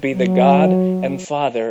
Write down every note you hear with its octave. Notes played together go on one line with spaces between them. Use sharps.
F#3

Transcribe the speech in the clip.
be the God and Father